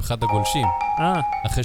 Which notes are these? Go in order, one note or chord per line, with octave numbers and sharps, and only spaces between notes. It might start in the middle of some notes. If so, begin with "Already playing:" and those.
A#5
C5 D#5 G5 G#5
G#5
G5 A#5
G#5
G#5
G#5
G5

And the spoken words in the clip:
אחד הגולשים. אה, אחרי